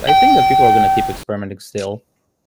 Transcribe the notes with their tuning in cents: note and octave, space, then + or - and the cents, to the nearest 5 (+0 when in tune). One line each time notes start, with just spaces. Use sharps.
G5 -25